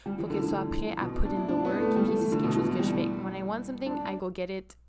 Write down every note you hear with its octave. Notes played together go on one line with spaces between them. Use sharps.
G3
E3
D3
D3
B2
D4
E4
D4
B3
A3
G3
A3
E3
D3
B2
E3
E3
G3
D4